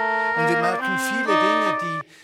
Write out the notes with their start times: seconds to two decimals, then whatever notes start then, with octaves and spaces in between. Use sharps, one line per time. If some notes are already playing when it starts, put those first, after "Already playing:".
Already playing: A3 A#4
0.36 A#3
0.62 D#5
0.72 D5
0.81 C4 C5
1.27 D#4 D5
1.72 D5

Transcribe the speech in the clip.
Und wir merken viele Dinge, die